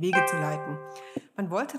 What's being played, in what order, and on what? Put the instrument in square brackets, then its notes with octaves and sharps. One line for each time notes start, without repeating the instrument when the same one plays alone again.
[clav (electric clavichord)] G4 C5 G5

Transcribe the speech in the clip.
Wege zu leiten. Man wollte